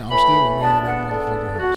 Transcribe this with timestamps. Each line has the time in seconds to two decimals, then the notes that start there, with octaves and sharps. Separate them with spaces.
0.10 A2 E3 A3 B5
0.60 E2 D3 B3 D4 A5
0.85 F#5
1.10 E2 D3 B3 D4 A4
1.53 A4
1.59 F#4